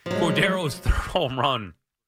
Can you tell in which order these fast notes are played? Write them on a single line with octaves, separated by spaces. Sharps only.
F3 F#3 G#3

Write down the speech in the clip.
Cordero's third home run.